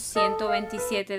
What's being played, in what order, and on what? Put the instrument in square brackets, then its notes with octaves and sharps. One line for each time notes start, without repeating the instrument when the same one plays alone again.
[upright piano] A4 [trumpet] D#5
[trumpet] F5
[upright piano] B4